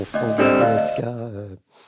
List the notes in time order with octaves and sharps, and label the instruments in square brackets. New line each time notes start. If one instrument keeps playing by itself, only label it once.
[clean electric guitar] D2 [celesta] D#5
[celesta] D#5
[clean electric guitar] D3 G3 C4
[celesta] D#5
[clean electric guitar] D2 [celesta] D5 F5
[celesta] D#5